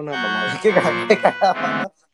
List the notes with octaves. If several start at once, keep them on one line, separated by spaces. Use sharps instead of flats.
F#3 F#4 F#5 C#6 G6
A#2 F3 F#3 C5 D5 C#6
B4
D3 E3 G#3 A3 B3 C4